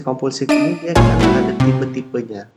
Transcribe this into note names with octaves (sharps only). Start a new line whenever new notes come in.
D4 D#5 D7 D#7
G#1 A#2 F#3 F4 C#5 G#5
G3 A3 B3 E4 F#4
C3